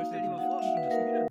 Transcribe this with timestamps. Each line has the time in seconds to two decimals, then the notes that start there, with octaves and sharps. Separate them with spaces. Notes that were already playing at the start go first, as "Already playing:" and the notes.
Already playing: A#3 D#4 F#4 F5
0.13 F5
0.38 A#3 D#4 F#4 F#5
0.51 F5
0.59 E5
0.64 F5
0.77 B4
0.90 A#3 D#4 F#4 A#4